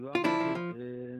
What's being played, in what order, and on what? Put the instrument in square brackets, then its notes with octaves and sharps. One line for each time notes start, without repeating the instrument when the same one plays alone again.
[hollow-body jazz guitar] F4
F3 D4 E4
F3
F3